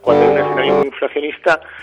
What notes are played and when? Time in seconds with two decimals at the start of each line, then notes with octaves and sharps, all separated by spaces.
0.07 G2 D3 G3
0.21 G#4
0.37 F#4
0.52 F#4
0.66 D3 G3 F4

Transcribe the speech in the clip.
Cuando hay un escenario muy inflacionista,